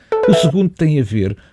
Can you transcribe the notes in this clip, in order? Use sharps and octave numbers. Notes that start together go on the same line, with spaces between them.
A4
B4
E5